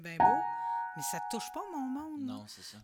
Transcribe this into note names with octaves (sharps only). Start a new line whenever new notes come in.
F#5 G#5 A#5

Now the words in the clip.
bien beau, mais ça touche pas mon monde. Non, c'est ça.